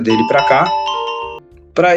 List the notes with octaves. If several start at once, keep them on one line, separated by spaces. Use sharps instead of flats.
G4 A5 B5
D5 A5 B5
D5 A5 B5
A#5 C6
A#4
A#5 C6
G4